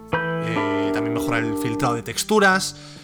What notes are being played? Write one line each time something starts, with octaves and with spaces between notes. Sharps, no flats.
E3 B4 B5 G6
D4 G4 A#4 E5 B5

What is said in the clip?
Eh, también mejora el filtrado de texturas,